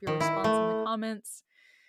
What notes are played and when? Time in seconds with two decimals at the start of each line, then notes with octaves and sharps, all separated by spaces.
0.07 D#3
0.20 E4
0.44 A3